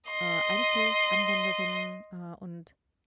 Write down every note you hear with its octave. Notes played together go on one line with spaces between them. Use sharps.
D#5 C6